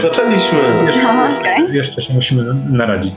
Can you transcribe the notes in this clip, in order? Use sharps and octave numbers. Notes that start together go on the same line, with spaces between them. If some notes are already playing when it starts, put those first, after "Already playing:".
B3 F4 G4 A#4 E5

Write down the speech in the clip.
zaczęliśmy. Jeszcze, Aha, jeszcze, okej. jeszcze się musimy naradzić.